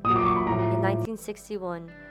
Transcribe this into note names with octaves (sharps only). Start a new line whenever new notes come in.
A#2 D#6
F#3
D6
C#6
B5
A2 F3 A#5